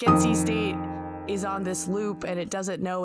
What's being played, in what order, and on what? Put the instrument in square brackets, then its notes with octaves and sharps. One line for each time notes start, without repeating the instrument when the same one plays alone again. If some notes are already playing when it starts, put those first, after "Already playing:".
[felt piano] F2 D#3 D#6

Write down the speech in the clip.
NC State is on this loop and it doesn't know